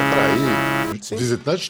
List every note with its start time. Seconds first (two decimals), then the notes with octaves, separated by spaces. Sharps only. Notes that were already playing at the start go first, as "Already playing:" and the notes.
Already playing: C#3 F3 G#3 E4
0.42 C#3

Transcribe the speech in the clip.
atrair visitantes